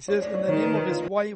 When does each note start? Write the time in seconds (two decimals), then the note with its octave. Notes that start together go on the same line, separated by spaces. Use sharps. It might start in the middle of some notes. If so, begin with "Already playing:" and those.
0.08 C#5
0.22 D5
0.35 C#5
0.48 D#3 C#5
0.62 B4
0.89 F4